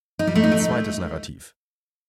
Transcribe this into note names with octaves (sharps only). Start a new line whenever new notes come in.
D#4
G3
A3
D#4
A3